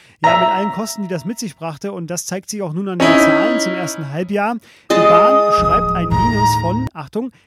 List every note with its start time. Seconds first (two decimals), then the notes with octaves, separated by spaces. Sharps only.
0.24 E5 A#5
3.00 C#4 D#4 E4
4.90 G#3 D#5 A5 D#6
5.58 D1 F3
6.11 D#2 A2 A#5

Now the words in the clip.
Ja, mit allen Kosten, die das mit sich brachte. Und das zeigt sich auch nun an den Zahlen zum ersten Halbjahr. Die Bahn schreibt ein Minus Minus von, Achtung,